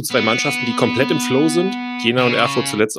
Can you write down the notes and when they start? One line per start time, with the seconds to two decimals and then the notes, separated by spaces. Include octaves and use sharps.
0.10 B3
2.18 C#3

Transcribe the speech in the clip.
zwei Mannschaften, die komplett im Flow sind. Jena und Erfurt zuletzt